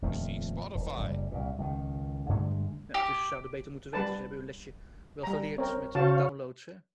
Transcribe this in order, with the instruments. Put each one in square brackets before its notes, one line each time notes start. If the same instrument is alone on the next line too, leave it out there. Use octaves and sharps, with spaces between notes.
[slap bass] D#1 F2 F3 A3
E1
F#1 G3
C2 A#2
C#2 D#3
G2 D3 G#3 A3
[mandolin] G4
[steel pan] G3 B4 A5
G3 A#5
[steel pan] C4 A#4 [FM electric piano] C#5
[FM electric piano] C#3 F#4 [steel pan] C5 A5 [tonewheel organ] C#5 F5